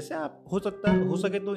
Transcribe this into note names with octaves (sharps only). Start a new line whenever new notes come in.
F#3